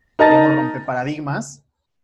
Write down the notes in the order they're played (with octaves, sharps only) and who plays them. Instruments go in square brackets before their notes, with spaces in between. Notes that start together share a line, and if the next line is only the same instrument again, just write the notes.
[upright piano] D#4 A#4 D#5 A5 A6